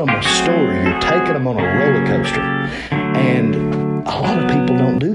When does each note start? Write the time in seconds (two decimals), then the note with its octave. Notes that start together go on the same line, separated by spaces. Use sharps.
0.08 F4 G4
0.25 F#3 A3 C4 F#4 G#4
0.86 A4
0.91 F#4 G#4
1.59 C#3 F#3 A#3 C#4
2.24 G4 A4
2.92 D3 F#3 A3
4.24 F#3 B3